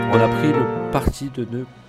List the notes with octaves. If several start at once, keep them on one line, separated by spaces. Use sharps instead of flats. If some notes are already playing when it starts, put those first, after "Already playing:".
Already playing: A#2 G3 A#4
A#2 A#4
G3
A#3 A4
F3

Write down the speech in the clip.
On a pris le parti de ne